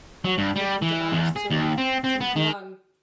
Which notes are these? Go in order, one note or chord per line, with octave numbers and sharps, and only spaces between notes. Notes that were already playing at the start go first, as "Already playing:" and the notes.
F#3
G2
G3
E3
E2
G#4
D#2
C4
C4
B3
D#3